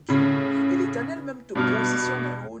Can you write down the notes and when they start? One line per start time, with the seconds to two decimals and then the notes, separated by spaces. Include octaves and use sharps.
0.08 A2 C#3
1.55 G2 B2 F6